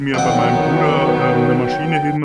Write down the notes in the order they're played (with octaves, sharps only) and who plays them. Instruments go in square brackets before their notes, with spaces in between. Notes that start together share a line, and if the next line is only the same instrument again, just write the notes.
[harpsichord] F2 F#5 [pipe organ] D#3 F#3 [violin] B3 [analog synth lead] G5